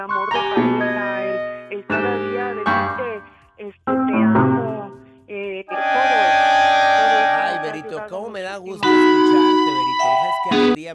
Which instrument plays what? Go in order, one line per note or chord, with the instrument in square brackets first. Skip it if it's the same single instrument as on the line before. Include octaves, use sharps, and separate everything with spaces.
[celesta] C6 F#6 [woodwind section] C#6
[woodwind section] G4 [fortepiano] G#5 A#5 [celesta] A#6 G7
[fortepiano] B2 G#4 [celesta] A5
[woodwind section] D#5 [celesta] G#6
[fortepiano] G#2 [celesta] D4 F#6 E7 [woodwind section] G4
[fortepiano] G2 C#6 [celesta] G#5 D6 G6
[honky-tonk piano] C4
A2
C3
[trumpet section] C#4 D4 D5 D#5 G5 G#5
[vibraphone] D#4 F#4 F#5 [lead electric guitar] B5
[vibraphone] E5 F#5 G5
[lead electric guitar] B3 [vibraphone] D4 G#4